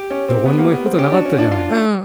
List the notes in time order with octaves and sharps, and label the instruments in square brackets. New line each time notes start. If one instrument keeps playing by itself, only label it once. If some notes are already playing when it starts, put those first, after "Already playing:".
Already playing: [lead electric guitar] G4
[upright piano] C#4
C4
B3
A#3
B3
C4
[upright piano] C#4 [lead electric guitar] G4
[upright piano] D4
[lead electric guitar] F#4
[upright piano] C#4
[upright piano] D4 [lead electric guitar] F4
[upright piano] D4 [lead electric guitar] F4